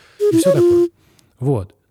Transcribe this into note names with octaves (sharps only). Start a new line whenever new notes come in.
G#4
E4
C#5
F4